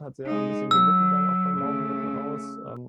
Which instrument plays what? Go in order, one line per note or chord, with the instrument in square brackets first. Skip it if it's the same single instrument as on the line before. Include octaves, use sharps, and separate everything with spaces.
[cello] G#3 D#4
[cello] F#3 [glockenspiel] E6
[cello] C#3 A3